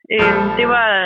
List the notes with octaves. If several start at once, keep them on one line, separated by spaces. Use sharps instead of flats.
A#1 F3 G3 A4 F6 G6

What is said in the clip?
Øhm, det var